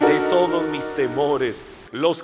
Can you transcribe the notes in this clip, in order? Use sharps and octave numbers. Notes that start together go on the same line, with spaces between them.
D4 D#4 F#4 A4 A#4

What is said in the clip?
de todos mis temores. Los